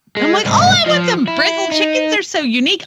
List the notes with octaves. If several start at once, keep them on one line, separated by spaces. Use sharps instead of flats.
G#3
C2 G#2
F3
E4
D#4